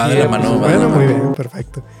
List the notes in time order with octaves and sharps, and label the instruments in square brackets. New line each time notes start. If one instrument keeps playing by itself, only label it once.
[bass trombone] A#2 [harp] F#3
[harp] C3
[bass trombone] D#3
[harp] C3
[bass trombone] C#3 [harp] C#4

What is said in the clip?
va de la pues, mano, es- va de la bueno, muy bien, perfecto.